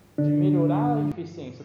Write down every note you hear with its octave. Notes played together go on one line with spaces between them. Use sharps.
D3 D4